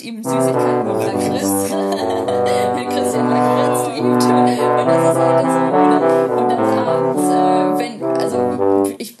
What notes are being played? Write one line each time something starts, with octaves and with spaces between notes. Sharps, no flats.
C3 E3
B2 D3
A2 C3
G2 B2
G2
G2
F#2 A2
G2 B2
G2 B2
B2 D3
B2 D3
B2 D3
C3 E3
C3 E3
C3 E3
D3 F#3
C3 E3
B2 D3
A2 C3
C3 E3
D3 F#3
C3 E3
G2 B2
G2